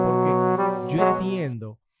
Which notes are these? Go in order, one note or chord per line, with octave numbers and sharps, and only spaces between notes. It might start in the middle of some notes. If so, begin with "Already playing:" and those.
Already playing: B2 F#3
B2 F#3 G3
F#3 G#3